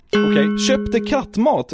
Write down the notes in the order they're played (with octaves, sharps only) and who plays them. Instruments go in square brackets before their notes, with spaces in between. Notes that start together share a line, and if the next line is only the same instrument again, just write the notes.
[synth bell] G#3 G#4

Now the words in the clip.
Okej Köpte kattmat,